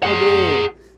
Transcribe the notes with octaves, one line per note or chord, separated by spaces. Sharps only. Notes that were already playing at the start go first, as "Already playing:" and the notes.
G#4 F#5